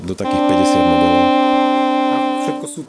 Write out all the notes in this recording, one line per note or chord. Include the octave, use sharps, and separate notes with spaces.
C4 D4